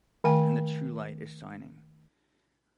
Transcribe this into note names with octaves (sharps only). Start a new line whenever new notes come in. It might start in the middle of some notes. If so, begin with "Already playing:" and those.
D#3 A3 G5 G#5